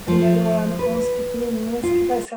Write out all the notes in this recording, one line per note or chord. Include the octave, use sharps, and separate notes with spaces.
F3
B4
F4